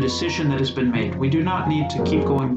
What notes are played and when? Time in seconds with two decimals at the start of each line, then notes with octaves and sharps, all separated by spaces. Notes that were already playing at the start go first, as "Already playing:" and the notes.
Already playing: F2 F3 B3 C#6
0.10 B5
0.27 A#5
0.45 A#5
0.95 F#1 F#2 F3
1.47 A#5
1.64 G#5
1.81 F5
1.98 F2 C#3 F#3 A#3 A#4
2.16 G#4